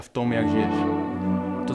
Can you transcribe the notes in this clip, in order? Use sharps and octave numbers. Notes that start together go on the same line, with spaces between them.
F#2 E3 A3 D4 F#4
F#2 F#3 B3 D4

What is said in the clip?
v tom, jak žiješ. A to